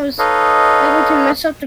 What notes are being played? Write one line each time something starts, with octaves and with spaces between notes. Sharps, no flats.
D#4 A4 B4 C#5 D#5 F5